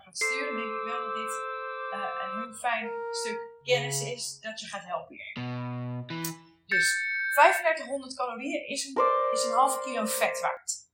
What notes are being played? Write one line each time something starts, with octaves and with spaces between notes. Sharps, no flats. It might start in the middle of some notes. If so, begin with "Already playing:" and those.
A4 C5 D6 E6 C7
A#4
C#3
B2
E3
G6 A6 C#7
A#4 C5 D5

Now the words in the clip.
gaat sturen, denk ik wel dat dit uh, een heel fijn stuk kennis is dat je gaat helpen hierin. Dus 3500 calorieën is een is een halve kilo vet waard.